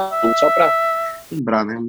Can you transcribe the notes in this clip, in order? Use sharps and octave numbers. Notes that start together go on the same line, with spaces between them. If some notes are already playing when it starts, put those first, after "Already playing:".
E5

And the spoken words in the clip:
Só para lembrar, né?